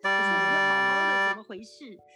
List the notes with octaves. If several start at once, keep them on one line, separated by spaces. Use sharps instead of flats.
G3 D5